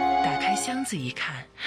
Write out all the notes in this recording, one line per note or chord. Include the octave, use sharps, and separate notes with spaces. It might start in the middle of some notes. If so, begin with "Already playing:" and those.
Already playing: C#4 F4 G#4 F#5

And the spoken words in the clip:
打开箱子一看，